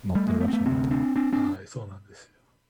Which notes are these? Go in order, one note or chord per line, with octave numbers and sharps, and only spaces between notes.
G3 A3
G#3 A#3
A3 B3
C4
A3 B3
D2 C3 A#3 C4
C4 D4
C4 D4
C4 D4